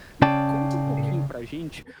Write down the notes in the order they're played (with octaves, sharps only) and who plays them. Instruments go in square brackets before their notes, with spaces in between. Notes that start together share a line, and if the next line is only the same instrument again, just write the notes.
[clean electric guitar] C#3 C#4 D5 G5 A5